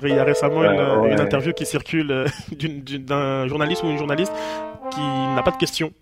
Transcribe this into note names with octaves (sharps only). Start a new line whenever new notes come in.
A4 B4 D#5 E5
F4 G4 A4
A3 D#4
C4